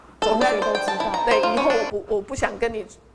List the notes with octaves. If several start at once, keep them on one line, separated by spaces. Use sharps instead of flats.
A4
D5
C5
G5
A5
E4
A#5
C5
F4
C#4
D4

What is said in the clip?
同学都知道。对，以后我不我不想跟你